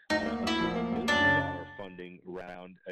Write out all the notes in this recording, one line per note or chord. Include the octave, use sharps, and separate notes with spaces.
D2 D#4
A#3
D2 E4
F3
A#3
D2
F#2 D4
C#3